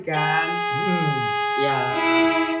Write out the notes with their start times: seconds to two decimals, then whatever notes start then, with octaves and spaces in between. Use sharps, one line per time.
0.14 G#4
1.92 E4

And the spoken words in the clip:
kan? Hmm. Ya